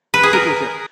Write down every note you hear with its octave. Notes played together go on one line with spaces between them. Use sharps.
B4
G#4
A#4